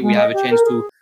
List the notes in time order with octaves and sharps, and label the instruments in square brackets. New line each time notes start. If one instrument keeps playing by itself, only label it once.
[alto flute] G#3
D#5
G4
A#4
G#4